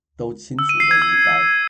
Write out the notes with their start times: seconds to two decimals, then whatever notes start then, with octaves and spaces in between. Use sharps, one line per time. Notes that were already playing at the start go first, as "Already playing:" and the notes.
0.59 E6
0.69 D#7
0.80 C7
0.91 G#6
1.02 E6